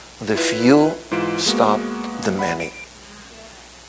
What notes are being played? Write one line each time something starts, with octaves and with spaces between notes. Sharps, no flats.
E4 F4 B4
G#2 E3 F4 D7 E7
G#3 A#3 B3 F#4
F#5 B5
D7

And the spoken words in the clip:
the few stopped the many.